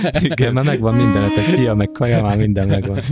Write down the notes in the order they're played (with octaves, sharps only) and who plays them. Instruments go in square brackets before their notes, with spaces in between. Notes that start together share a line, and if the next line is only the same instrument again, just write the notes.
[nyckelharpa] C#4
D#4